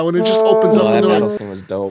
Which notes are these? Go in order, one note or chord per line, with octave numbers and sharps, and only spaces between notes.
A3
G#3